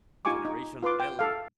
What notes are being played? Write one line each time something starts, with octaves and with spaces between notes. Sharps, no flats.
D#4 F4 G4 G#5 C#6 D6
D#4
F4 B4 C6 D6
G5
A4 F5